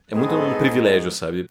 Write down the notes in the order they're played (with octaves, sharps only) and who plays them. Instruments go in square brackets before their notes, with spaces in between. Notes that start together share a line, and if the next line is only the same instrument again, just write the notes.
[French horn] G#2 [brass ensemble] B3 C4 A4 [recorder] G#4 [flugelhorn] D#5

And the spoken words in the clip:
É muito um privilégio, sabe?